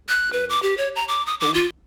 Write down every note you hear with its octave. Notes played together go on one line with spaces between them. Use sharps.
F#6
B4
D6
G4
C#5
A#5
D6
D#6
D6
F4